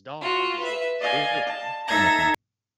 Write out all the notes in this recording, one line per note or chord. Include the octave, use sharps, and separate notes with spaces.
F4 F#4
B4 E5
D5 D#5 F5 G#5
A5
D#4 A4 E5 A#5 G#6 A#6